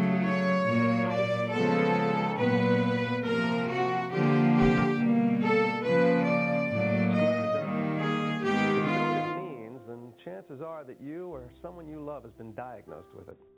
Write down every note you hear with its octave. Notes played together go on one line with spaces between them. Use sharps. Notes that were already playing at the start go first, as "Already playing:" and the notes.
Already playing: C#3 F#3 A3
C#5
A#2 F#3 A#3
D5
C#3 F3 G#3 B3 A4
A#2 F#3 B3 B4
C3 F3 A#3 A#4
F#4
D3 F3 A#3 G4
G4
B2 G3 A#3
A4
C#3 F3 A#3 B4
D5
A2 F#3 A#3
D#5
D#3 G3 A#3
G#4
D#3 G#3 B3 G4
F4